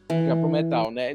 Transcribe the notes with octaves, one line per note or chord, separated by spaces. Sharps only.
E3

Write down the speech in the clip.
Já pro metal, né?